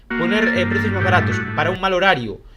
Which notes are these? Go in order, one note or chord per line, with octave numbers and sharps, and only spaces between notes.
A#3 F#4
A4
G2
A4
F#4
A2 G4
F#4
A2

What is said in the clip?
poner eh, precios más baratos para un mal horario